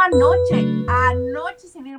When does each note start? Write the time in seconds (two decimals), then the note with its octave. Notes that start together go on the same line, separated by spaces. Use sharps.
0.12 F2 B4
0.51 C#3 F#3 A3 D4
0.88 F2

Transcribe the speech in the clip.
anoche, anoche sin ir